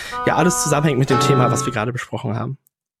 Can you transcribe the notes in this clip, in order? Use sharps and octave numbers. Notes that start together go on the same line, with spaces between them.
B3
C3 F#3 A3 D4 G#4 E6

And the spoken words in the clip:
ja alles zusammenhängt mit dem Thema, was wir gerade besprochen haben.